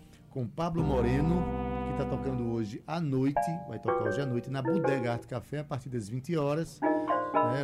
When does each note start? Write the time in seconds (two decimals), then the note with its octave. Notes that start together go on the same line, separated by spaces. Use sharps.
0.78 C2 B3
3.36 D5 F5 G#5 B5
3.88 F4 F#4 B4 G5 C#6 D6
4.05 F#4 C#5
4.65 E4 B4
4.84 F#4 G4 C5 G#5
6.82 D4 D#4 F4 G#4 A#4 D#5
7.08 C5 D5 F5 C6 C#6
7.34 D4 G#4 A#4 D#5 B5 E6